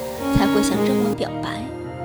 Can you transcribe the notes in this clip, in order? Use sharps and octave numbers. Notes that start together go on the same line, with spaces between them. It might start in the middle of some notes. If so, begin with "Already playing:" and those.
C#4
G#3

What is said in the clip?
才会向张文表白。